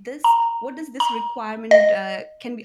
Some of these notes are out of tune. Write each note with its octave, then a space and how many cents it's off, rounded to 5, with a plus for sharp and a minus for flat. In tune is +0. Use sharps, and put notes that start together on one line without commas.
A#5 -10
A#5 +25
D#5 -10